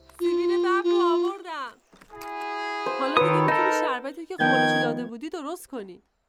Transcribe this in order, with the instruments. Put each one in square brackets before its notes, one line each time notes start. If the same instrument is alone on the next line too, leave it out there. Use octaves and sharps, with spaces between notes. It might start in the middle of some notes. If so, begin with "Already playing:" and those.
[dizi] F4
F4
[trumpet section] E4 F#4 G#4
[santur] C5
[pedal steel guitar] D#3 D#6 [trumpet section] C4 A4 C#5 [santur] B4
[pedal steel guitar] D#4 A4 [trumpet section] A#4 [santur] E6
[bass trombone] D#3 [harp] F3 B3 G6 [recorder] G5 [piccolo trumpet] G#6